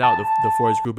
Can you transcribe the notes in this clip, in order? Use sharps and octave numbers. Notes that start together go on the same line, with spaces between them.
A5